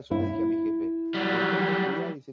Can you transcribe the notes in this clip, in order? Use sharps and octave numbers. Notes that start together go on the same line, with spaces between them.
E4
F#3 G3